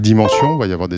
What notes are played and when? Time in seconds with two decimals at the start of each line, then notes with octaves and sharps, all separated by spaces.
0.25 C5
0.32 A4
0.40 A#5